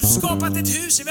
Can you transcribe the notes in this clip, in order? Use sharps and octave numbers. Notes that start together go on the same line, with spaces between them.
G#2
A#2
F#3
E3
G2